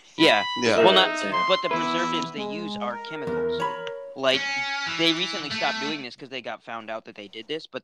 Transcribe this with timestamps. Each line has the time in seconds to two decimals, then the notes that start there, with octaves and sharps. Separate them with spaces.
0.19 B5
0.78 D#4 E5
1.32 C6
1.71 E2 E4 B4
2.37 G#3
2.91 A#4
3.27 E2
3.60 C#5 B5
4.35 C#4
4.86 E3
5.51 A3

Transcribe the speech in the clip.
Yeah. Yeah. Well not yeah. but the preservatives they use are chemicals. Like they recently stopped doing this cuz they got found out that they did this, but